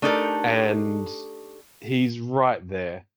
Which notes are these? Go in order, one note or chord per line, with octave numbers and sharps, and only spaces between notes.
A3 D4 D#4 G4 A4 A#4